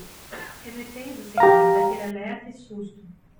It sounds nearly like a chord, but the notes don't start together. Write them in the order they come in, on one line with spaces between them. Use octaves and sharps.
F5 A#5 G4